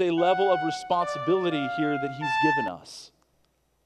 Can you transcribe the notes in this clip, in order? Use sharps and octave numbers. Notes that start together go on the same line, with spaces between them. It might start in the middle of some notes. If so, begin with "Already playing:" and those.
F#5
D5
F5
A5